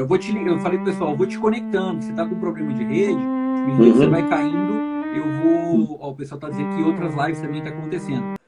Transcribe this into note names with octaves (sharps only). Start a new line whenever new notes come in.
G3
A3
A3
C4
D4
D4
D#4
G3
D#3
G3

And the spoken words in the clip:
Eu, vou te, eu falei, pessoal, eu vou te conectando. Você está com problema de rede, me uhum. você vai caindo, eu vou. Ó, o pessoal está dizendo que outras lives também estão tá acontecendo.